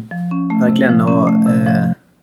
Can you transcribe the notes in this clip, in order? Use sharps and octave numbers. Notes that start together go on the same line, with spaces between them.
F3
C#4
A3
C3
F3
C#4
A3
C3
F3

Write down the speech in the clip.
Verkligen och eh,